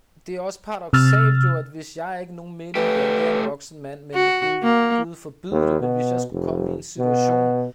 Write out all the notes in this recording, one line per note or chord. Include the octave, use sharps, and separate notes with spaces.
C3 E6 F6 A6
A3 G4 B4
F#4
A#3
D#2
B2
F1
B2